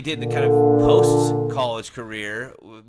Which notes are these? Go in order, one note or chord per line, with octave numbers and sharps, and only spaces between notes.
A#2 D3